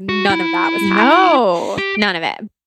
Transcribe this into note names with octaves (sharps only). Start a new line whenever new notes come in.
F#4
E4
G4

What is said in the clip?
none of that was happening. no. None of it.